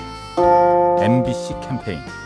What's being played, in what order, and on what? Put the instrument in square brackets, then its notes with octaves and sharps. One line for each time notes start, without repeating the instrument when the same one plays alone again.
[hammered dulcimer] F3